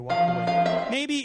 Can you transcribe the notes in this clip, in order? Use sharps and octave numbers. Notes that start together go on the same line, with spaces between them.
F3 F5
F3
F3 F5
C4 E5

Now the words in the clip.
walk away. Maybe